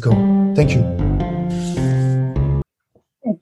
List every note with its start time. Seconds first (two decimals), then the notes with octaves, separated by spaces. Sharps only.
0.11 G3
0.62 F2
0.99 G1
1.20 F3
1.77 C3
2.36 C#2